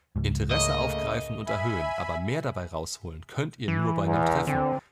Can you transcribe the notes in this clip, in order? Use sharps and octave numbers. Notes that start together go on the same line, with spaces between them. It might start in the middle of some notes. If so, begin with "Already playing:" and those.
C#2 G#2
C#3 A3 A#3 D#5
E5 G#5 B5
E3
E2
D3 C4